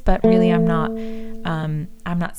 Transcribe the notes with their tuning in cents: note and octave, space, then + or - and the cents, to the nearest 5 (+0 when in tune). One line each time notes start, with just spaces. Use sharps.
A3 +25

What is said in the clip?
but really I'm not um, I'm not